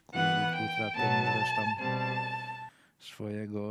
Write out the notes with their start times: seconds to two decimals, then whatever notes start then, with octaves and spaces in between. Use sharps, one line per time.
0.14 E3 B3 F#5
0.54 G5
0.96 B2 F#3 B3 A5
1.78 B2 G3 C4 A5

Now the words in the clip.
ku utrapieniu zresztą swojego